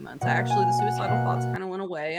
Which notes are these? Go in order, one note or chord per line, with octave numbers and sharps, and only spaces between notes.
B2 A#3 F#5
G#5
F#5
F5
B2 A#3 F#5
F#5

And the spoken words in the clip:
months. I actually the suicidal thoughts kind of went away.